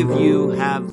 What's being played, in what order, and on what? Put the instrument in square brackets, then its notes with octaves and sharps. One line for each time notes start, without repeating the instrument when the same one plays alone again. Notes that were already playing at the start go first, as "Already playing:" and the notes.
Already playing: [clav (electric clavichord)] B2
[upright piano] F#3 A3 D4 G4 C5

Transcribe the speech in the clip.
of you have